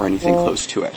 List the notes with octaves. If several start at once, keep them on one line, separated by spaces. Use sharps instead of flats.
F3